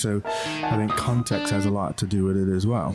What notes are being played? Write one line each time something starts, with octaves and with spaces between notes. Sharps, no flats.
A#4 E5 A5
D#3
F#5 G#5 A5
D2 D#6
D4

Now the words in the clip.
So I think context has a lot to do with it as well.